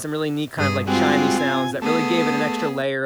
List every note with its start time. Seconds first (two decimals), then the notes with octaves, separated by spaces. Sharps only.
0.58 G2 G#4
0.87 G3 G#3 C4 F4 F#4
1.39 G#5
1.82 A3 B3 G#4